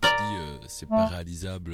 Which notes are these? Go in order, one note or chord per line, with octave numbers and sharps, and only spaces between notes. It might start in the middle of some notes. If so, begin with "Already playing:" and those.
A#4 D5 A#5
A3